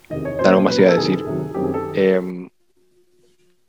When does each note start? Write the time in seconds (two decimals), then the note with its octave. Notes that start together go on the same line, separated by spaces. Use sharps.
0.10 E2 C3 D#3 D#5
0.25 C#5
0.39 A#2 F#3 A#3 C#4 C5
0.68 A#2 F#3 A#3 C#4 B4
0.78 A#4
0.88 A4
0.97 C3 D#3 F#3 G#4
1.26 C3 D#3 F#3
1.54 F#2 D#3 G3 C4 G4
1.64 G#4
1.74 A4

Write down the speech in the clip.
algo más iba a decir. Em,